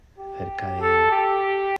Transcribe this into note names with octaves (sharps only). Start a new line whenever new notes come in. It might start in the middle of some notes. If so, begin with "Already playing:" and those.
G4
A4
G4